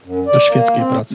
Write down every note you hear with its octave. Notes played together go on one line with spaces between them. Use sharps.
F#2
D5
A#3
C4